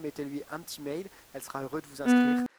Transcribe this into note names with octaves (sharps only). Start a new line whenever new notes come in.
B3